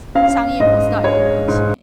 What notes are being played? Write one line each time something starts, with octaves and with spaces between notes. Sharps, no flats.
C#4 F5
G#2 D#5
G#3 C#5
G#2